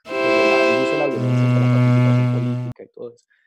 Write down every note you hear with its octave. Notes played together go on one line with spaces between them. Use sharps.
E4 G4 C5
B2